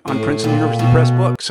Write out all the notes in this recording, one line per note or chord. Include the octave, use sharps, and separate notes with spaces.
A2
A#2
B2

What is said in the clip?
on Princeton University Press books.